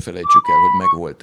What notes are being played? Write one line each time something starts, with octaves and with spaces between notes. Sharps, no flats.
D6
B5
C#6